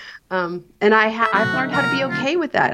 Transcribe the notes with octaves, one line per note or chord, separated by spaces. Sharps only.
A4 E5
F#3 C4 F#4
D3 D#4 E5
C3 F3 A#4 F#5
D3 A3 C4 F4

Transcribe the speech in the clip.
um, and I ha- I've learned how to be okay with that.